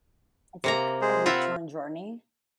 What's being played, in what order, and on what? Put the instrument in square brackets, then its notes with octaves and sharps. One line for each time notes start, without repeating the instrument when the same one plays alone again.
[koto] C3 A#3 A#5
[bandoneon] G#3 G#4 C5
[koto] C4 F4 E5 [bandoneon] F#5 B5